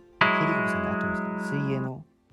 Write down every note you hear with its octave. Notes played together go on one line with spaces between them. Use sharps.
F#3 G#3 E4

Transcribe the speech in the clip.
池江璃花子さんで合ってますか？水泳の。